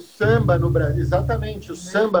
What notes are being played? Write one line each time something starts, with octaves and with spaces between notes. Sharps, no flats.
D2 A2 C3 D4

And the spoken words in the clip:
samba no Brasil, exatamente, o samba